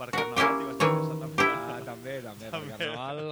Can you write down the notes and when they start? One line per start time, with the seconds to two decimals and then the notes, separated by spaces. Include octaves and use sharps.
0.13 F#4 A#4
0.36 A#3 C#4 E4 G4 G5
0.80 D#3 E3 C#5
1.38 E4 G4